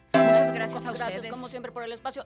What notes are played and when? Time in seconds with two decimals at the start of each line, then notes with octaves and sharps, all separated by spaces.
0.14 E3 C4 G4 E5